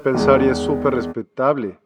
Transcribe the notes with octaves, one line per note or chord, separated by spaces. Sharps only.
E2 D#3 G#3